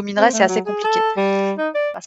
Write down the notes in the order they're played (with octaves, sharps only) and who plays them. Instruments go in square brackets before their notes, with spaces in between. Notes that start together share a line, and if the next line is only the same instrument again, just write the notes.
[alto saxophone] C4
A3
F#3
G#4
A4
G3
D#4
D5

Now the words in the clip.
minerai, c'est assez compliqué. Parce